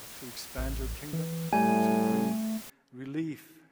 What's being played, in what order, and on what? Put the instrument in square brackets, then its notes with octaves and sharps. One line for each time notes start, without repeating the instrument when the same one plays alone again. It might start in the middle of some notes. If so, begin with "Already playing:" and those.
[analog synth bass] A1
E3
[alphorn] A2 [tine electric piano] G3 [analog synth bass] A3 [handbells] G#5